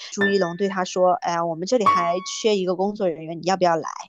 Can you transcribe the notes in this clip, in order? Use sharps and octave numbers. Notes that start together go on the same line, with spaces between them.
A6
C#6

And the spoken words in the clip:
朱一龙对她说：“哎呀，我们这里还缺一个工作人员，你要不要来？”